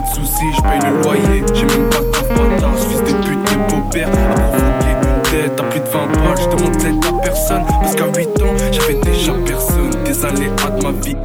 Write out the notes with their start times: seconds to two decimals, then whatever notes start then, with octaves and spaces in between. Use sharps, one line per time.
0.33 G#5
0.43 A#5
0.53 A#5
0.64 G2 G5
0.79 G#2 F5
0.91 G#4
0.95 F3 A#4
1.11 G3 G#4
1.25 G3 G4
1.41 G#3 A#4
1.57 A#3
2.20 C5
2.30 A#3
2.35 A#4
2.41 G#3
2.50 G3 C#5
2.61 C#5
2.66 A#3
2.72 C5
2.81 G#3
2.93 C5
2.98 G3 A#4
3.13 G3 G#4
3.23 F4
3.34 F4
3.44 G#3 D#5
3.60 G5
3.76 G#5
3.91 C#5
3.98 D#5
4.05 G3 C#5
4.17 A#2
4.27 G#2
4.38 A#2
4.53 C3
4.69 C3 D#5
4.85 D#5
5.00 C3 C#5
5.16 A#4
5.31 A#4
5.47 C5
5.63 A#2
5.94 G#2
6.09 D#3
6.24 F3 C#5
6.40 F3 C5
6.56 G3 F4
6.72 D#4
6.87 D#4
7.03 F4
7.19 C#5
7.34 D#5
7.50 D#3 F5
7.65 G#5
7.81 G3 G5
7.91 A#4
8.02 C5
8.12 C5
8.22 A#4
8.28 G#4
8.43 G3 A#4
8.59 C5
8.75 A#4
8.90 G#4
9.05 F3 G#4
9.22 D#4
9.29 G4
9.37 F4
9.53 G4
9.68 F3 F4
9.84 D#4
9.99 D#4
10.15 F4
10.30 G3 G#4
10.46 A#4
10.62 G#4
10.72 G4
10.83 F4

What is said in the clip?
de soucis, je paye le loyer. J'ai même pas de bâtard, fils des putes de beau-père a provoqué une tête à plus de 20 balles. Je demande l'aide à personne parce qu'à 8 ans, j'avais déjà personne. Des aléas de ma vie